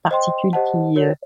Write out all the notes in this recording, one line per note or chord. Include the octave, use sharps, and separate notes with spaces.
C5 D#5 G5 C6
G4 C5 D#5 F#5 A5
F#4 A#4 C#5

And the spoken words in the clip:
particules qui euh,